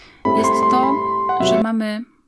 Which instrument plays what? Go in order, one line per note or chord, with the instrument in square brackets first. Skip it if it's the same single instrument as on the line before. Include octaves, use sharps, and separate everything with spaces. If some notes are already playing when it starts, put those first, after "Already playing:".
[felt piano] A2 G3 C4 E4 A4 [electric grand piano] B5
[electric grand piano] C6
C6
B5
F#5
[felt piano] C3 F#3 B3 F#4 [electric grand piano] E5